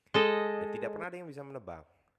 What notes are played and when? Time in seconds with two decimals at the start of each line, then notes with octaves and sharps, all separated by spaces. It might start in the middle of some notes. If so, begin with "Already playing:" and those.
0.14 G#3 A4 D#5